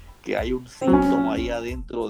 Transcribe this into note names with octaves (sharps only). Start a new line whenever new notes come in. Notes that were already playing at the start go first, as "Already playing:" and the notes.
C4
F#3
C#4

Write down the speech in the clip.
que hay un síntoma ahí adentro